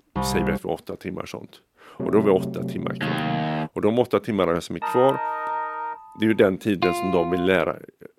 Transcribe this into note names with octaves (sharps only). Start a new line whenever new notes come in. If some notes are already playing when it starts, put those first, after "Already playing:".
C2
C3 F#3 A3
D#2
D#4 A#4 D#5 A5 B5 D#6
F4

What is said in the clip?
säger vi att vi har åtta timmar sånt. Och då har vi åtta timmar kvar. Och de åtta timmarna som är kvar det är ju den tiden som de vill lära eh,